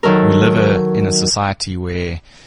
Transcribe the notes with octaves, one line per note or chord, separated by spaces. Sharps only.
D#3 F#3 A4 A#4